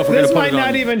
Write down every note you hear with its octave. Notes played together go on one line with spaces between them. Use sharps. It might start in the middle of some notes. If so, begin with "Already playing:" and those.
Already playing: C#5